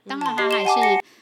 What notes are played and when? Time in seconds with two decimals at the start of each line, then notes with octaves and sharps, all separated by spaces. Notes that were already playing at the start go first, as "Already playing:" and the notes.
0.21 A5 C6
0.38 G4 D#5 C7
0.51 E7 G7
0.65 F#5 G#5 A5 D6
0.82 A#6 C#7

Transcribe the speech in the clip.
当然，他还是